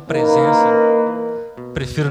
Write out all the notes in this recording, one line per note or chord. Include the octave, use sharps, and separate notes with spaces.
A#3 D#4 A#4 B4